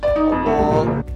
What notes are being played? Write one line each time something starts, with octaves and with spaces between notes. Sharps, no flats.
D5
D#4
F2
A3
G2
A#2
F#1